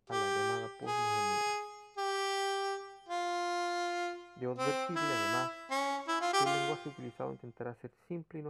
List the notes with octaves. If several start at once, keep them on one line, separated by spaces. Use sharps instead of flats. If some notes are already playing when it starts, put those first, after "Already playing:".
G4
G#4
G4
F4
C4
E4
C#4
E4
F4
G4
F4